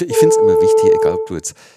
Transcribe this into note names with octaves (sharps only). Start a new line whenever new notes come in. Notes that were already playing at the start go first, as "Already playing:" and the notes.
A4